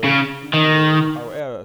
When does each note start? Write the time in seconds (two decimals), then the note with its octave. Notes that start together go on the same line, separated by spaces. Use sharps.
0.04 C#3
0.54 D#3